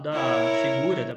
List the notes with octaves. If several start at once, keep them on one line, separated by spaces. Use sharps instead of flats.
E4 A#4 C#5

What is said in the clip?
da figura da